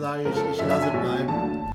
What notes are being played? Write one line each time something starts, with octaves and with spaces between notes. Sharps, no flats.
F2 C#3 F3 G#3 A#4
A4
F#2 D3 F#3 E5
E5
G#5
C2 B2 F#3
D2 D3 F#3 A#3 D4 A5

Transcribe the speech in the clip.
sage ich, ich lasse es bleiben.